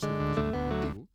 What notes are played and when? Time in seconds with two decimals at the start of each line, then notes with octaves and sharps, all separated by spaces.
0.02 D3 G#3
0.20 D2
0.37 D2 A3
0.53 D2 B3
0.71 F#3 A3